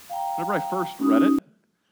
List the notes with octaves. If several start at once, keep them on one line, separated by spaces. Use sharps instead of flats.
F5 G5 A#5
C#4 D#4 F#4 D#6